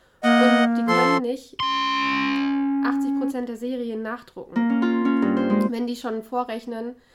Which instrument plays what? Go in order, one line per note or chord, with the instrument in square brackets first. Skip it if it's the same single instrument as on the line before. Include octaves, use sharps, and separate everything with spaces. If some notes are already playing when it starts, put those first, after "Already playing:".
[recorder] A#3 [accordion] D#5 F#5
[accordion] F3 A4 C6
[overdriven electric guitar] C#4 C6
[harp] A#3
C#4
F4
C#4
G2
C5
G#3